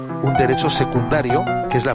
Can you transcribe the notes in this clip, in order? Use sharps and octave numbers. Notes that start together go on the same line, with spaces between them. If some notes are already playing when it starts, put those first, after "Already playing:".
Already playing: C3
E3
E3 F5
F#5
E3
G5
C3 G#5
E3 G5
B2
B2
B2 F#5
F#3 F5
F#3
G#5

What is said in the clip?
un derecho secundario, que es la